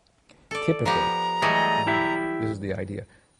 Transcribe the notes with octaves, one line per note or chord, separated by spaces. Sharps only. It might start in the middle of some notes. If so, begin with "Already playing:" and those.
A4 D5
F3 B3 G4 A#5
E3 F#3 G3 A3 G#4 D#5
E4 G4 E5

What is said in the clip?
typically, hmm, this is the idea.